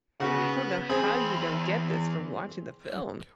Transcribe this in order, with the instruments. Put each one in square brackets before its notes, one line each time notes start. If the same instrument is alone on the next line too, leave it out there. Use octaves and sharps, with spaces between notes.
[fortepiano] C#3 F#4 [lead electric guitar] B4 F#5
[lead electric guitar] E2 B5 [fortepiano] C4 G#4